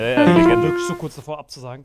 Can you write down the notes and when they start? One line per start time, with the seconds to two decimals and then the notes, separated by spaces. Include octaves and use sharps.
0.17 D4
0.27 F3
0.36 E4
0.46 F4